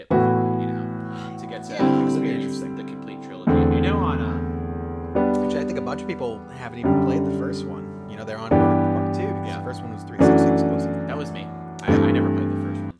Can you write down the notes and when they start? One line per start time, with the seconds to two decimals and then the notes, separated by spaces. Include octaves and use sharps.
0.10 A2 E3 B3 F#4 B4
1.79 D3 G3 C4 E4
3.47 E2 D3 A3 C4
5.15 G3 B3 D4
6.83 F#2 D3 G3
8.51 G2 E3 B3 D4 G4
10.19 F#2 E3 A3 D4 F#4
11.88 G2 E3 A3 C4